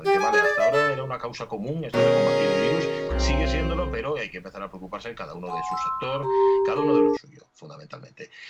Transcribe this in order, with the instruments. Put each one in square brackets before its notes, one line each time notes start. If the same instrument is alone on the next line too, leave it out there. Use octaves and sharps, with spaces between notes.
[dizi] G4
G#5
G#4
D5
E5
A4
[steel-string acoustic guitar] B2 D#3 F#3 [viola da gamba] C#4 G#4 A#4
[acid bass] B1 [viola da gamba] C4
[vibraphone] F#5 G#5 C6
C6 E6
G4 A#5 C6
D4 G#4 A#4 A5 D6